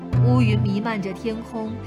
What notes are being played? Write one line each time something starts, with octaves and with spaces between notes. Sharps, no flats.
F#2 B2